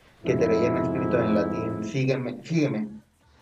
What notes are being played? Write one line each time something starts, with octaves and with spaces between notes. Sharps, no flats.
F2 G#2 E4